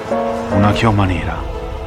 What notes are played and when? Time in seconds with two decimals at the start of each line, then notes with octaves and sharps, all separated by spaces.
0.11 A#3 C#5 F5
0.51 D#2 C5 D#5